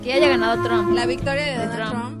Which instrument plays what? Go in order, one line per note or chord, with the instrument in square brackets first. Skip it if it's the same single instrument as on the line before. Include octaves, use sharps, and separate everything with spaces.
[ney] F4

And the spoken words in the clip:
que haya ganado Trump. La victoria de, De Donald Trump.